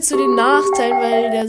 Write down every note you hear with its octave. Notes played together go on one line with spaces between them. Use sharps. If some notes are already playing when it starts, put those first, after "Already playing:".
G4
G4
G4
G5
G5
E5